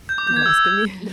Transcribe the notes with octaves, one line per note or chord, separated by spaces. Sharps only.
G6
D6
G6
G#6
E6